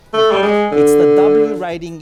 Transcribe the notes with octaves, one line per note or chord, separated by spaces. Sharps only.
A3
G3
G#3
D3